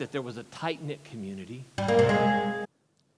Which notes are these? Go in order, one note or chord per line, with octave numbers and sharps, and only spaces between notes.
G3
A#3
C3
G#3